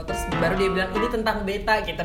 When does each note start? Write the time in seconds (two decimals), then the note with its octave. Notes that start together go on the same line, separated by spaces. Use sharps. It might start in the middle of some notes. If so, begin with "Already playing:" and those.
0.08 F4 A#4
0.31 B2 E3 F#3 A3 C4
0.53 F#3 A#3
0.95 G#3 A3 E4 G4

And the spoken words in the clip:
Terus baru dia bilang ini tentang beta gitu.